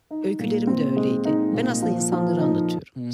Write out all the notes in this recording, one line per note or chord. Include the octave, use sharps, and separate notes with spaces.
D#4
A#2
C4
G#3
D#4
A#2
F3
F3
D#4